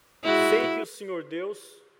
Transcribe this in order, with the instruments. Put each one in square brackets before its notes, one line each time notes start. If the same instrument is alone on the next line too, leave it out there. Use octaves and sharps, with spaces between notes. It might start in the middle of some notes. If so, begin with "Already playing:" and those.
[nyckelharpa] G#3 F#4 [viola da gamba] E4